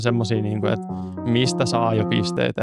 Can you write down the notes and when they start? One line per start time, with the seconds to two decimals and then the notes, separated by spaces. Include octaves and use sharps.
0.07 F#3
0.35 F#3
0.63 F#3
0.89 F#2
1.17 D#4
1.44 F3
1.72 C4
1.98 F3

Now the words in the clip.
semmoisia, niin että mistä saa jo pisteitä